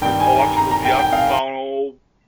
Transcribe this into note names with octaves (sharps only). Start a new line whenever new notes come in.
G2 D#3 G3 G5
G#5
A#5
A#5
A#5
G5
G5
F5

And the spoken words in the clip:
обаче в VR буквално